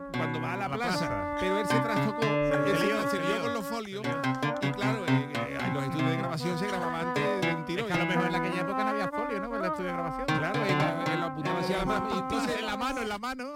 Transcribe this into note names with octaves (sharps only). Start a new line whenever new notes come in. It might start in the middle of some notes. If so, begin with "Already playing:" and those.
Already playing: C#4
B2
D4
C3
C#3
D3
C#4
B2 C#4
C3 C4
D3 A#3
C4
C#3 B3
C3
C3
A#2
C#4
B2 C4
C3
B3
D3
E3
E3
B3
B3
C#4
C4
C#4
D4
C#4
C#4
E4
D#4
D4
C#4
C4
D#3 C4
D3
D3
D#3
D#3
F#3
C4
B3
C4